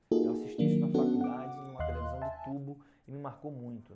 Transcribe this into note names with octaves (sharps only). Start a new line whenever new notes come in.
A#3 D#4 F4 F#4 G#4 A4
D#3 F#3 A#3 D4
B3 C#4 D4 F#4 A4 F#5
F#5 D6
D#2 D#5 F5 C6 F#6
E5 G#5 A5